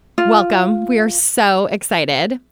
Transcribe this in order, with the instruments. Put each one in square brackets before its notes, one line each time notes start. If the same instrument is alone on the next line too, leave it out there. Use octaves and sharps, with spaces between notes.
[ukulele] F4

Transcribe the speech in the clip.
welcome. We are so excited.